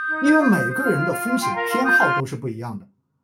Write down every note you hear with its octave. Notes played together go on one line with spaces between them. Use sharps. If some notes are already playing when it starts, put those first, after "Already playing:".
Already playing: D#6 G6
D#4
C5
F4
C5
C5
F4 C6 F6
F4
F4 C6 F6
F4
F4 G5 C6
A#4 F5 A#5
F4 C6 F6
F4 D#6 G6
F4 C6 F6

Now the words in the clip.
因为每个人的风险偏好都是不一样的，